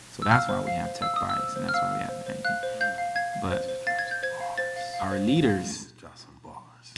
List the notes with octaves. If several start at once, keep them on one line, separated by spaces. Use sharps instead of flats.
E6
F5 F6
C5
F5
C5
F5 E6
F5 D#6
E6
C5
C5
F6
F5 E6
F5
C5
C5
F5 F#6
C5
F5 G6
F5
F5 G#6
F5
C5
C5
F5 A6
G#6
C5
G6
C5 G#6
F5
C5 A6
F5
F5
C5
F5
F5